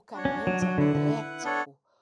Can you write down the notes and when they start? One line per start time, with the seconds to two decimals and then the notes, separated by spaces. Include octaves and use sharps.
0.14 D4 F#4 C#5
0.25 C#4
0.47 F#3
0.62 F#3
0.78 D3 E4 B4 F#5
0.95 D3
1.43 B3 D4 A4 C#5